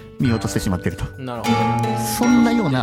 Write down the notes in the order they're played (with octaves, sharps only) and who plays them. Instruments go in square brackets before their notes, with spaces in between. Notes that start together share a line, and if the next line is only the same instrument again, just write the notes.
[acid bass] G2 [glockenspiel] F#6
[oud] A2 A#3 A4 [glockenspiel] G#5
[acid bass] A#2
[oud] A3 C4
[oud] D4 [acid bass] F#4 [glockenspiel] F6 C7